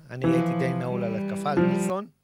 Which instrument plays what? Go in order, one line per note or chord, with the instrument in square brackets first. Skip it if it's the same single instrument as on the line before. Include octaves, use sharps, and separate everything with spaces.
[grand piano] E3 [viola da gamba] F3
[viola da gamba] G3
[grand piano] F3 [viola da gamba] G3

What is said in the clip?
אני הייתי די נעול על התקפה, על מילסון,